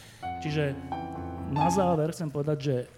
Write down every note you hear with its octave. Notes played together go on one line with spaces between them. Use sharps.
F2 F#5
F2
C#3
E3 G5
F2
F2
A5
C#3 G#5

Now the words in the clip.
Čiže na záver chcem povedať, že,